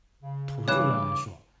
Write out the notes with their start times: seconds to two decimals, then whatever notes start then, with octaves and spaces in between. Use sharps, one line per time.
0.23 C#3
0.68 G2 E3 C#5 D6 F#6 E7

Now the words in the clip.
土著人来说